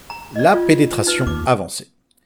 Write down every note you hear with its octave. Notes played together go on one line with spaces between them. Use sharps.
A#5
D5 D#5
F4
D#4 B4
D#2 D6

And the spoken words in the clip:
La pénétration avancée.